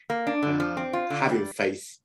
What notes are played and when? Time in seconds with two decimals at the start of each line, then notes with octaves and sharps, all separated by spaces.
0.10 A#3
0.27 D4
0.43 D3
0.60 F3
0.77 C4
0.93 F4
1.10 D3
1.27 G3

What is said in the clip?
um, having faith